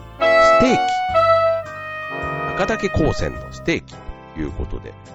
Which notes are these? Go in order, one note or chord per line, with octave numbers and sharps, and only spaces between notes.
A#2 A#3 C#4 E5
F#5
E5
D#5
F#2 C#3 E3 A#3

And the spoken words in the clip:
ステーキ。赤岳高専のステーキということで、